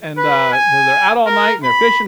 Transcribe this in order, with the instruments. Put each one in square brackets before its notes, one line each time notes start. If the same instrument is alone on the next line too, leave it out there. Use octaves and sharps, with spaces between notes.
[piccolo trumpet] B4
G#5
A#4
B5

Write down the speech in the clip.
And uh, they're out all night and they're fishing.